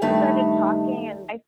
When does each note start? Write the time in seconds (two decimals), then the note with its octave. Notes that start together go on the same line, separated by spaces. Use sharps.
0.02 G2 D#3 A3 D#4 E5